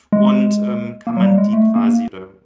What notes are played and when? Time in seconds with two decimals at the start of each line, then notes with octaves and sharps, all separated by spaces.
0.12 G#3
1.07 A#3
1.17 F#3
1.22 G3
1.38 G#3
1.53 A3
1.76 A#3